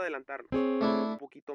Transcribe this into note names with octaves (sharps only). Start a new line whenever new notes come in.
C4 G#4 C#5
A3 D4 E4